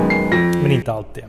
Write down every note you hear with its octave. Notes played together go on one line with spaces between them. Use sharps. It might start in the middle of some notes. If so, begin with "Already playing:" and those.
Already playing: F#2 D#3 G#3 B3
C7
F2 A#6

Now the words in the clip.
Men inte alltid.